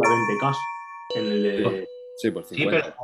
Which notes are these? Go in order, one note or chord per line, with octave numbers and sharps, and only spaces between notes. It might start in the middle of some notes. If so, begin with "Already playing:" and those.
A#5 C#6 A6 D7
B4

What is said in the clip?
días 20K. En el de. sí, por Sí, 50.